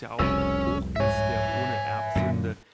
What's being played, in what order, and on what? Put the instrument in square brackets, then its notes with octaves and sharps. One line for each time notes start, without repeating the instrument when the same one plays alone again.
[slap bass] F1 C2 B2 [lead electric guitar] C#4 [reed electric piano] E6
[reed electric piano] G#2 C#5 [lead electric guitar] E5 G#5
[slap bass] F#2 A#2 D3